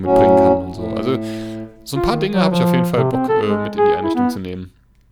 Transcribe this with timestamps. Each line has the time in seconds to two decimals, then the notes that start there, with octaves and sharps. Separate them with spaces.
0.05 A2 F#3 C#4 F#4
0.73 A2
1.95 F4
2.11 D#3
2.32 F#3
2.50 F3
2.95 C3
3.12 C4
3.28 A4
3.46 G#3
3.78 G#4
4.03 E4
4.15 B3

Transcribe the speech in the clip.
mitbringen kann und so. Also so ein paar Dinge habe ich auf jeden Fall Bock äh, mit in die Einrichtung zu nehmen.